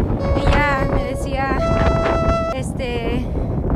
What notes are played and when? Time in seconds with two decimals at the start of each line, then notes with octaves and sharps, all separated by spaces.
0.19 C#5
1.58 E5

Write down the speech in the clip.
Ella me decía este,